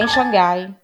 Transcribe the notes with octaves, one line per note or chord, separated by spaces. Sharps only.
G#5 A5 D6 G#6 A6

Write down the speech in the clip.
em Xangai.